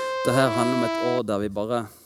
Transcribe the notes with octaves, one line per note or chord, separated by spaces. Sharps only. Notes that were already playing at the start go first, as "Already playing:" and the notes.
Already playing: C5
E4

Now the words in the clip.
Det her handler om et år der vi bare